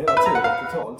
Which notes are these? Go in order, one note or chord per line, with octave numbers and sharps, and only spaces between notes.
E5
B4
A#5
F#5
F5